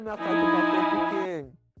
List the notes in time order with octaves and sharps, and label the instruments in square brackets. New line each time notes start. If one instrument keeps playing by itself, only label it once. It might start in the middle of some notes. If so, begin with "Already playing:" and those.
[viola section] F3 D#4 E4 G#5